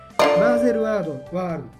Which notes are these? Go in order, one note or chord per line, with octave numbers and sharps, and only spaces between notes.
D3 F4 D5 D#5